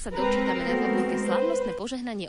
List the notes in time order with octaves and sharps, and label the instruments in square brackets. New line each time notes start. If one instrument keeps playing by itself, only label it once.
[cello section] G#3 C4 A#4 [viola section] B4 A#5
[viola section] A3 B3 F#4
B4 C5